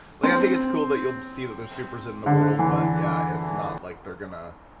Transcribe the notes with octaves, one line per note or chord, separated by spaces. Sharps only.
C4
D3
E3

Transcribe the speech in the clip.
like I think it's cool that you'll see that there's supers in the world, but yeah, it's not like they're gonna